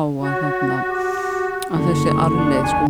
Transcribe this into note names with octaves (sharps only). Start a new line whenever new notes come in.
F#4 C#5
G4
F#1 D3 C#6
D4
D#2 G#5